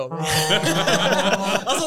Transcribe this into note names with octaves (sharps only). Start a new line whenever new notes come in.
E3
D#3
E3
D#3
E3
F3
F#3
G3
G3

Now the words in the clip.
over. altså,